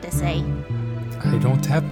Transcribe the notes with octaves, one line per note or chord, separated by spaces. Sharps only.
C#2 D3
A#2
D3 G3